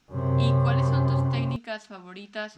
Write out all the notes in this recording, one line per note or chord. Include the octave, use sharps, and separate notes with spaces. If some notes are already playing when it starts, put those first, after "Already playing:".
F#2 C3